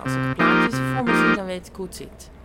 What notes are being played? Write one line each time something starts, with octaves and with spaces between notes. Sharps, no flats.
C3
F3 A#3 D#4 G4
C3
F3 A#3 D#4 G4